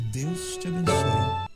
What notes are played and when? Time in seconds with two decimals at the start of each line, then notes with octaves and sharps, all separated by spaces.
0.23 F#4
0.87 F#2 C3 A4 D5 A5 E6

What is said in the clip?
Deus te abençoe